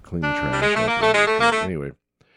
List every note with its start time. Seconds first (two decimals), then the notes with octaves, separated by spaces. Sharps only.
0.23 D4
0.52 G3
0.62 G#3
0.75 A3
0.88 A#3
1.01 A3
1.14 G#3
1.26 A3
1.40 A#3
1.51 A3